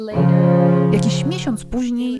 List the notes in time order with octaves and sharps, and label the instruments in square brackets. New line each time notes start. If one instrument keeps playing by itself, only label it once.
[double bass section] C#3 F3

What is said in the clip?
later, Jakiś miesiąc później